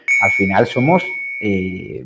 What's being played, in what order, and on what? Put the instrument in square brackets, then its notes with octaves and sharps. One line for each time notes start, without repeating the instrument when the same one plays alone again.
[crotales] C#7 D7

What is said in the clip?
al final somos, eh,